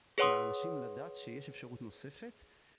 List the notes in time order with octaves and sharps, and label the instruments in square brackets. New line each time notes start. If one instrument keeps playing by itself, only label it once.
[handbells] G#4 B4 C#5 F#5 C6 D#6